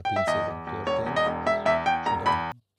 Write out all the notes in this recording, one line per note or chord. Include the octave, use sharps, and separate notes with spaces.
G5
E5
E2 D#5
E2
E2
E1 C#5
E2
D#5
E1
E1 E5
E2 E5
E2 G5
E1 A#5
E2 B5